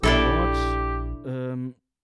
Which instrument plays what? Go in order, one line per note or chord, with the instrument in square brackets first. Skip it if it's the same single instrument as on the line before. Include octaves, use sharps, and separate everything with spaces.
[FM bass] A#1 [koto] D4 E4 A4 [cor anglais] G4